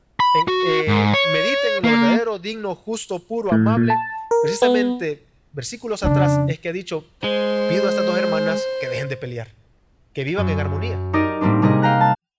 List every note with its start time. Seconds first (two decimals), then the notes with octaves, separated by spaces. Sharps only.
0.20 B5
0.48 F#4
0.88 G#2
1.14 C#5
1.84 A#3
3.52 A2
3.77 A#2
3.90 A5
4.31 A#4
4.62 B3
6.04 F2 C#3 D4
7.24 G#3 C5
10.38 F#2
11.13 D#4 G4 A#4 D5 D#5
11.41 A2 G3 A#3 C4 D4
11.62 C3 G3 G#4 A#4 D#5
11.82 F5 G5 A#5 F#6
12.01 A5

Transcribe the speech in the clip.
eh, mediten en lo verdadero, digno, justo, puro, amable. Precisamente, versículos atrás es que ha dicho, pido a estas dos hermanas que dejen de pelear, que vivan en armonía.